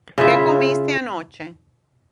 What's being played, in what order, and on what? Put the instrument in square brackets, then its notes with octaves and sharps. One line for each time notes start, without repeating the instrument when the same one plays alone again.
[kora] C#3 E4 F4 E5